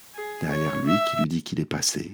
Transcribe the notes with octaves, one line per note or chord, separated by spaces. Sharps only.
G#4
C#5
E5